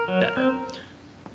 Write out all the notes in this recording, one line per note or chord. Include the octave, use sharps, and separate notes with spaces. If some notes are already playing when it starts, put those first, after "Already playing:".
Already playing: A#4
F#3
C4